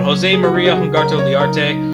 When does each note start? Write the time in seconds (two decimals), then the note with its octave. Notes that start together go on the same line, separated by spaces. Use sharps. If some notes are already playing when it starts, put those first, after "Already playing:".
Already playing: C#2 F#3 A#3 C#5
0.12 C#4
0.33 C#4 G#4
0.43 F#4
0.54 C#3 D#4
0.65 F#4
0.75 F#3 G#4
0.97 C#4 A#4
1.18 A#3 C#5
1.40 D#4 A#4
1.61 D#4